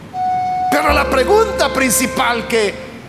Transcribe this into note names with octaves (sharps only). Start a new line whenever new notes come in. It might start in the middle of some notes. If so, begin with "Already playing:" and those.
F#5
C#2 C5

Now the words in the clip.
Pero la pregunta principal que